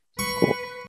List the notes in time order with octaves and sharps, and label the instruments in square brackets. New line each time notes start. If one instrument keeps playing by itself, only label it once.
[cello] B4 [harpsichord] C#6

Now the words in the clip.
こ